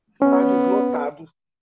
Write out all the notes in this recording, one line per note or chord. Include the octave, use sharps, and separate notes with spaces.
B3 C#4